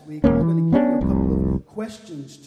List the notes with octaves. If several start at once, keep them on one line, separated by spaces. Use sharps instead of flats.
E1 A2 A#3 C#4
E3
B3 C#4 D4
F1 C2